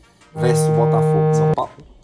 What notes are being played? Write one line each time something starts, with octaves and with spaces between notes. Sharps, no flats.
D#3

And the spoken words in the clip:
versus Botafogo de São Paulo.